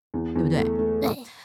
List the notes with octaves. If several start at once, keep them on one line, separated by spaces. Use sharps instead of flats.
E2
E2
A3
A3